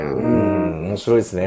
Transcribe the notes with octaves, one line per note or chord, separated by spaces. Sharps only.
D#4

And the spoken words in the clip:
ううんん、面白いですね。